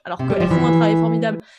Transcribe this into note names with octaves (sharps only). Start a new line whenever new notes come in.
C3
G3
F3
E3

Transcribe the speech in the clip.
Alors qu'elles font un travail formidable,